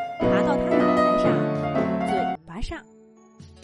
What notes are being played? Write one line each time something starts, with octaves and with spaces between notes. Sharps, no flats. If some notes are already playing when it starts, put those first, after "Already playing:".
Already playing: F5
B2 F#3 B3 E4
F#3 B3 D4 F4 E5
D#5
E5
D#5
D3 F3 A3 C#4 F4
F5
F#3 A3 C4 E5
F5
F#5
F5